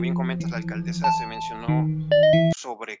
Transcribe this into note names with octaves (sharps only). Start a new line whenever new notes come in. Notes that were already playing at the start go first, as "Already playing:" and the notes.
Already playing: F3
E3
A5
D#3
D5
D#5
E3 E5